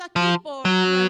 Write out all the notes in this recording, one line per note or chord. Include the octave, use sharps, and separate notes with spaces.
F3
F#3